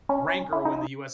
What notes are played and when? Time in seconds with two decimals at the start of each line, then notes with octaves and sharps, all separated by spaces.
0.09 C#4
0.52 E4
0.65 D#4